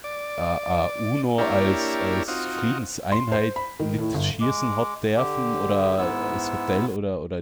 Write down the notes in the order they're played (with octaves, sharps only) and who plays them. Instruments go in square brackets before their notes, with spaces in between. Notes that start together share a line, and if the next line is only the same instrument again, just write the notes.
[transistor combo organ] D5
A#3 D4 E4 G4 A#4 C#5
C4 D#4 F4 F#4
[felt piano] C6
C5
B5
D#3
A2
G1
[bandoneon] G#3 D6
D3 G4
G#2 B3 E4 E6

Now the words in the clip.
äh, äh, UNO als, als Friedenseinheit nicht schießen hat dürfen oder das Hotel oder, oder